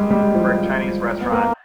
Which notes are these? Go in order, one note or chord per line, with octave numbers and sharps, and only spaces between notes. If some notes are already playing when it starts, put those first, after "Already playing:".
Already playing: G3 G#3
G3
F3
B3
A#3